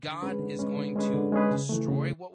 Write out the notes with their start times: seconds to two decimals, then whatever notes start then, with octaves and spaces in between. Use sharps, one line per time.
0.03 D3
0.22 G#3 C#4 G#4 B4
0.40 D3
0.59 G#3 C#4 G#4 B4
0.77 D3
0.96 G#3 C#4 G#4 B4
1.14 D3
1.32 G#3 C#4 G#4 B4
1.51 C#3
1.69 E3 A3
1.88 C#3